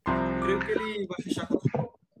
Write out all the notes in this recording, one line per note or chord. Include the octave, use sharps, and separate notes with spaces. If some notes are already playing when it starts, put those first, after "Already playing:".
C2 C3 F3 C4 C6
D6
B5